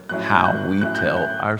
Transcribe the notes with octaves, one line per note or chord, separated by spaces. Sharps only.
A2 F#3 C#4 E4 F#6
G6
F#6
A2 F#3 C#4 E4 F#6
G6
F#6
G6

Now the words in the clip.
how we tell our